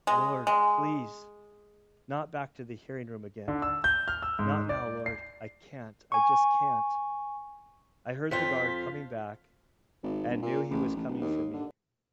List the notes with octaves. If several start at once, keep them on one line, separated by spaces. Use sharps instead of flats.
G#3
G#3
D3
E6
G6
F6
E6
G#2
D5
C7
G#5 C#6
F2 F3 F4 B6
G#1
G1
A#2
A1
A1
D1
D#2
D3